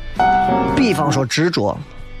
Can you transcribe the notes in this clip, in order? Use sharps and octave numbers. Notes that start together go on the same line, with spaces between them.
C2 F#5
C3 F#3 A#3 C#4
F#2
D#3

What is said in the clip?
比方说执着，